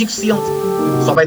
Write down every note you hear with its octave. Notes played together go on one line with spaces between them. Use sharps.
A3 G4
D3 A4
D3 G4
F#3 G4
A#3 D#4
C3 F#4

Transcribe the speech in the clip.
eficiente. Só vai,